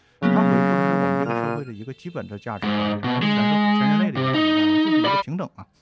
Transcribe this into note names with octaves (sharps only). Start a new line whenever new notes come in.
C#3 F#3 A#3 B3
A#2 F6 D#7
G#2
B2
G#3
C3
D#4
D5 B5